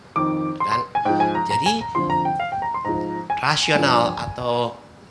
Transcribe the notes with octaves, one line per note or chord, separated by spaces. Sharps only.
F2 D#3 D6
C6
C6
G#5
G#2 F3 G5
G#5
A#5
A#5
G#5
A#5
F2 D3 F3 C6
A#5
G5
F5
G5
A#5
C6
G#2 F3 A#5
G#5
G2 F3